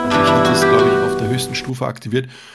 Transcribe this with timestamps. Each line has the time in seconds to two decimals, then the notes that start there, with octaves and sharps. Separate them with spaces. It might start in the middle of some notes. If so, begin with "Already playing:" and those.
Already playing: B3 E4
0.10 G2 E3 D4
0.27 E4
0.45 F#4
0.62 G4
0.79 F#4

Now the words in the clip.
Also ich hatte es, glaube ich, auf der höchsten Stufe aktiviert,